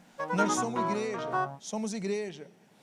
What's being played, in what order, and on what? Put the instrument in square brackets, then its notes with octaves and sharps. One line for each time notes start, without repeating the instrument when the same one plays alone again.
[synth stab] D#3 [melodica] C#5
[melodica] B4
[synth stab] F#3 B3 D#4 [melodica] A#4
[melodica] G#4
[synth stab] B2 [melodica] F#4
[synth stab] F#3 C#4 [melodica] E4
[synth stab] B2
A#3 D#4
[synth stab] C#3 [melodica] F#4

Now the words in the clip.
Nós somos igreja, somos igreja.